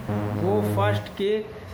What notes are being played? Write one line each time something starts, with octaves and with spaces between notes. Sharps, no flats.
G#2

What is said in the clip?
गो फ़र्स्ट के